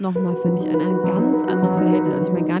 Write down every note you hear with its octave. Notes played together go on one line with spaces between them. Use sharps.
B4
F#4
F#3
D#4
B4
F#4
F#3
D#4
B4
F#4
F#3
D#4
B4
F#4
F#3
D#4